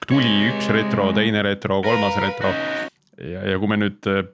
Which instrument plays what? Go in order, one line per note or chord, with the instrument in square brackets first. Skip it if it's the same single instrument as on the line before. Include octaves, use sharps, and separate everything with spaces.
[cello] C3 [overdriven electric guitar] G#3 C#5
[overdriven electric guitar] A#4 [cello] B4 F5
[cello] C#4 [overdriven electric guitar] D#4 F#4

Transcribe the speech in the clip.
tuli üks retro, teine retro, kolmas retro. ja, ja kui me nüüd